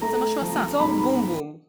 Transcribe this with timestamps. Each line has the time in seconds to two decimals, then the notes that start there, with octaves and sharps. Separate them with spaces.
0.02 A3 A#5
0.41 F3
0.79 G#2 B5